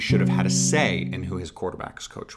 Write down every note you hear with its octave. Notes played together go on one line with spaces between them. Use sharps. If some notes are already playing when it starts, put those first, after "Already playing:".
C3 F#3